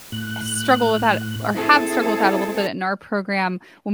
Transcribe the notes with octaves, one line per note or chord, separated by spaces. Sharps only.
A2 F#6
C4 E4 G#4 A4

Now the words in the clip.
struggle with that or have struggled with that a little bit in our program when